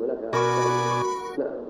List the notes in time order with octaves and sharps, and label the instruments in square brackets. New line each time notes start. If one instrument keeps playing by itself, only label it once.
[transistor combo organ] B2 D5 G#5 [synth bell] F#4 A#4 C#6 [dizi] B5